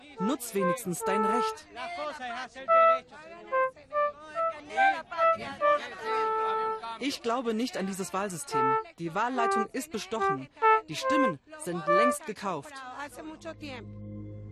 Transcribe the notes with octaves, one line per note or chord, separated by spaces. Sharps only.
A4
C5
A4
E5
C5
D5
E5
G5
E5
D5
A4
A4
G4
G4
A4
C5
D5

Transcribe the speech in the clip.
nutz wenigstens dein Recht. Ich glaube nicht an dieses Wahlsystem. Die Wahlleitung ist bestochen. Die Stimmen sind längst gekauft.